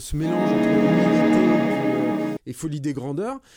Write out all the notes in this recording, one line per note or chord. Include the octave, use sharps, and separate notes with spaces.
C#3 E3 G3 A#3 D#4 G#4